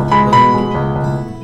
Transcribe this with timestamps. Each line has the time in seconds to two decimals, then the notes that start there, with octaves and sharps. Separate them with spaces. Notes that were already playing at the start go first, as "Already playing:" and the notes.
Already playing: C#2
0.12 G#3 B5
0.32 B2 B5
0.54 G#3
0.74 C#2
0.95 C#2